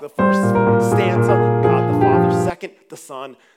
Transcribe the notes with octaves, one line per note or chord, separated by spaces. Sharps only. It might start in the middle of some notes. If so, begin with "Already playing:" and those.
G3 C5
A#2
A#4
A#2
A#2 G#4
A#2
G#4
A#2
F3 G#4
G2
G4
F3